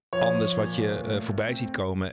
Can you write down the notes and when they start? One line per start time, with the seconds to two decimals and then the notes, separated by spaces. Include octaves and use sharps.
0.13 F3 C#5
0.58 A#2
1.03 A3
1.48 C4